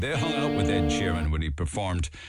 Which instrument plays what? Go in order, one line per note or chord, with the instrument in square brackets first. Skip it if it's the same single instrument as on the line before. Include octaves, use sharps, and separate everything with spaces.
[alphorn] D3 [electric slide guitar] A#3